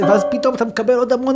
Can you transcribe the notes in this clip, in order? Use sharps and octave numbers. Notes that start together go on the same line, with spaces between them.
C#4 C#5 D5 F#5 C#6 D6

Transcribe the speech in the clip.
ואז פתאום אתה מקבל עוד המון